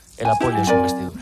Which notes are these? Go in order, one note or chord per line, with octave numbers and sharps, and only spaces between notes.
G#5
E4 G4
F#3 G#5
C4 A#4 D5 G#5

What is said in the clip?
el apoyo a su investidura.